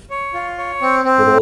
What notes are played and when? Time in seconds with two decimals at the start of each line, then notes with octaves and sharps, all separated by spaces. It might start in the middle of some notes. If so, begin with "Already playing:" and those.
0.10 C#5
0.34 F4
0.58 C#5
0.82 C4
1.05 C4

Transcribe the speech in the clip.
put all